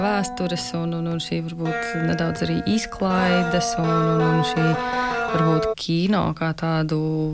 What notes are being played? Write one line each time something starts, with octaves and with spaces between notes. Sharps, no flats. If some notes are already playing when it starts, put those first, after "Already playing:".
Already playing: B3
A#3
A#3
B3
A#3
A3
B3
A#3
B3
B3
A#3
A3